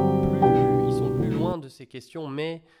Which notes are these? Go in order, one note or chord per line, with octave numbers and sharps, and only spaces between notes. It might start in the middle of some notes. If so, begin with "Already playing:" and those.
Already playing: G2 D3 F#3 C4 G4 G5
C2 B2 G3 D4 G4 G5
C2 C3 F#3 A3